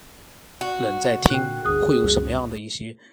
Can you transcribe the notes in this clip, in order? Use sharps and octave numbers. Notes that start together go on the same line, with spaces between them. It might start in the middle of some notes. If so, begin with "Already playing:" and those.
F#4
A#2 D3 G5 F#6
G1 D2 G#4 D#6 F#6
C#2 F#2 G3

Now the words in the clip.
人在听会有什么样的一些